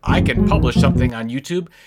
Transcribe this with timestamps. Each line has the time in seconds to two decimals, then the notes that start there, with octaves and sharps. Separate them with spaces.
0.07 G1 F2 G#2
0.35 G1 F#3 G#3
0.51 A#1 E2 D#3
0.75 E2 B2 F3 A3
0.94 G#1 E2 B2